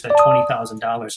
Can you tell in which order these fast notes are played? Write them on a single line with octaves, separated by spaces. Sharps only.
D5 A5 D#6